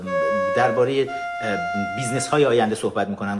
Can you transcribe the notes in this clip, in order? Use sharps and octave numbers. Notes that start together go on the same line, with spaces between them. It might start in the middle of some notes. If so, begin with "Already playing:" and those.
C#5
F5